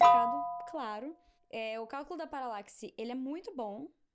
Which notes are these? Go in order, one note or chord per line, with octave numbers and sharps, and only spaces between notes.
F5 B5 D#6